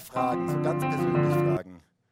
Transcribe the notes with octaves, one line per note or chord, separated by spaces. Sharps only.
C4
F3
D3
F4
C4
F3
D3
F4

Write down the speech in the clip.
fragen, so ganz persönlich fragen,